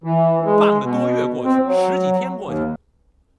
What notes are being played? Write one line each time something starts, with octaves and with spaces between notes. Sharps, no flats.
E3
G#3
B2
C4
F#3
D#2